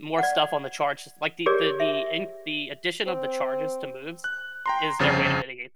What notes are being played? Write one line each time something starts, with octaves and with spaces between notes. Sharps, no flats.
D5 F#5
G4 G#4 A#4 C#5 D5
E5
C4
F#6
G5 A#5 C6
G1 F2 C#3 C5 A6